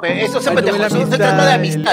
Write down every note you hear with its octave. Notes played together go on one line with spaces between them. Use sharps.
C#3 F3 A3 C4 A#4
B4
C5
A2 F3 G#3 C#5
D#3 G#3 B3
D#3 G3 B3 D5